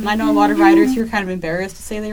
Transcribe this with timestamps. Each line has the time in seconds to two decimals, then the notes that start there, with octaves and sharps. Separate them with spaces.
0.20 D4
0.56 E4
0.84 C4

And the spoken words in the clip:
And I know a lot of writers who are kind of embarrassed to say they